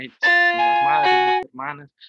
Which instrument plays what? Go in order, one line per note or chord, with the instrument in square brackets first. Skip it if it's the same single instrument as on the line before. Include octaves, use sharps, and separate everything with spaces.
[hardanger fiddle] F4 [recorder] A6
[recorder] G#5
[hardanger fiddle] F#4